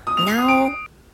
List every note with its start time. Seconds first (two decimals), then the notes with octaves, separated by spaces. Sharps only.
0.07 D#6
0.17 F7
0.28 C7
0.38 D#6
0.48 D7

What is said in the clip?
Now